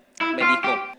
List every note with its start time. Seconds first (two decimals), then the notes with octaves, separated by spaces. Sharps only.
0.21 E4
0.42 F4
0.64 G4